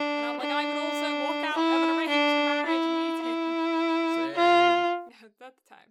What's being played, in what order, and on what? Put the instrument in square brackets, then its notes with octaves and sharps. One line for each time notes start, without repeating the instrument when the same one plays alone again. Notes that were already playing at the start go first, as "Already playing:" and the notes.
Already playing: [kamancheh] D4
D4
E4
D4
E4
E4
F4